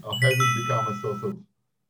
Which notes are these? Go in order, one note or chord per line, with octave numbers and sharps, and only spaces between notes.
F#7
B6
D#7
E6